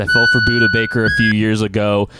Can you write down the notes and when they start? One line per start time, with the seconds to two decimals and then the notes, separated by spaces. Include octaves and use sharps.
0.07 F#6
1.04 F#6
1.07 G#6